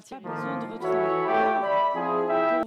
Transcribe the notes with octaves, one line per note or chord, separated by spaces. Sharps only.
A2 D#3 F3 A#3
E3 F#4 A4 C#5 E5 B5
A3 G4
D5 E5 B5
F3 C4 E4 G#4
E4 E5 G5